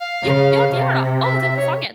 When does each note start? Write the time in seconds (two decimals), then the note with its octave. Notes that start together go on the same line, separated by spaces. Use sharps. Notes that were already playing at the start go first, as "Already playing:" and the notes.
Already playing: F5
0.23 C#3
0.73 C3
1.23 E5
1.41 E5
1.51 E5
1.56 C#5